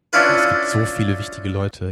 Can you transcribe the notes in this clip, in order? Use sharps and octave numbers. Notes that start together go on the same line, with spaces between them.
C#4 D4 E4 F4 B4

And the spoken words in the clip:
Ja, es gibt so viele wichtige Leute.